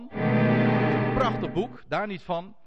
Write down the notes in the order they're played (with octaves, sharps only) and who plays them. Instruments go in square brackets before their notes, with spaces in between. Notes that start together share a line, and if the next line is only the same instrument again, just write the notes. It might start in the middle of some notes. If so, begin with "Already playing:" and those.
[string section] B2 D3 D#3 G#3 A3 G4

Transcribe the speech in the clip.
Dat is een prachtig boek, daar niet van.